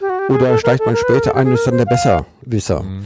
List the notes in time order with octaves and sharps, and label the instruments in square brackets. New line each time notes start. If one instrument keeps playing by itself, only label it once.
[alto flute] G4
F#4
G4
G#4
A4
A#4
A4
A#4
B4
A#4
A4
G4
G#4
A#4
C5
F5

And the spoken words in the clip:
oder steigt man später ein und ist dann der Besserwisser?